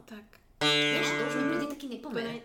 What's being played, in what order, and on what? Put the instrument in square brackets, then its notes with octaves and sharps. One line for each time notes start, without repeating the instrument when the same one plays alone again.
[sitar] D3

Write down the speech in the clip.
Tak. Vieš, No, to už mi mhm. príde taký nepomer.